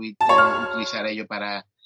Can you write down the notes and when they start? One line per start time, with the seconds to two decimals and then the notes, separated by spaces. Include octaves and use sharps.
0.21 A5
0.29 C#5
0.38 F6